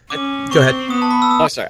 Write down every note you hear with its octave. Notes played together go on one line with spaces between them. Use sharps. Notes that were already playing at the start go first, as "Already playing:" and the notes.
C#4 D6
C4 C#6
B3 D#6
A5
B5
E6
D#6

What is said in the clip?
I- go ahead. Oh, sorry.